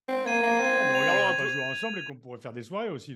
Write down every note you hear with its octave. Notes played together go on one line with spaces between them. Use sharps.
C4
A#3 G#6 D#7
A#3
C4 G#6 D#7
G#6 F7